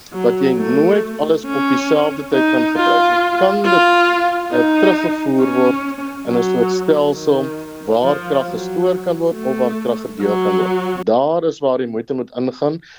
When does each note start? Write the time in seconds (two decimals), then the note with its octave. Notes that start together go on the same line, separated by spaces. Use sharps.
0.13 F#3
0.57 A3
1.45 C#4
2.33 D#4
2.76 F4
3.64 F4
4.51 D#4
5.40 C#4
6.27 F#3
7.15 D#3
8.03 F3
8.47 F#3
9.34 A3
10.22 F#3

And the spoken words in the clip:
wat jy nooit alles op dieselfde tyd kan gebruik nie kan dit uh, teruggevoer word in 'n soort stelsel waar krag gestoor kan word of waar krag gedeel kan word. Daar is waar die moeite moet ingaan,